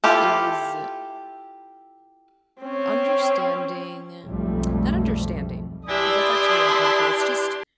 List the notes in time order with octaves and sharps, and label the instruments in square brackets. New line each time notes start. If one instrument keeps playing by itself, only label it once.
[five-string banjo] E4 F4 G4 A4
[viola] C4 C#4
[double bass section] B1 F2 G#2 G3 A3
[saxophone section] E3 D4 G4 [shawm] E4 [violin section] D5 A5 C6 [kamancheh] D#6